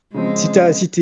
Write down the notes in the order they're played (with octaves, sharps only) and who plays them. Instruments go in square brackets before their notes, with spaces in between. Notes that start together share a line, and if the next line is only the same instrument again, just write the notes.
[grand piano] C#3 F3 C4 [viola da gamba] G#3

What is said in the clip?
si tu si